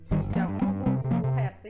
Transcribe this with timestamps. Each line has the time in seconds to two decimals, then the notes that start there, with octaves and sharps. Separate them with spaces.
0.11 G1 D#3 G3
0.30 G2
0.35 F3 A#3
0.48 G2
0.61 G3 C4
0.68 G2
0.86 C3 G3 C4
1.04 C3
1.11 F3 A#3
1.24 C3